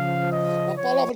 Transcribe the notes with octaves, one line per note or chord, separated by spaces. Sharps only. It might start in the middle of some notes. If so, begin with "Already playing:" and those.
Already playing: C#3 F3 F5
D#5
F3 C#5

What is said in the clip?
A palavra